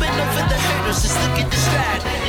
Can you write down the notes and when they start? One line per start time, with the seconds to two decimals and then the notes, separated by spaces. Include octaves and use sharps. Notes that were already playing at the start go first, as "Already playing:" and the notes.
Already playing: D#3
0.87 C#3
1.04 C#3
1.20 C3
1.36 C#3
1.48 A#2
1.53 C3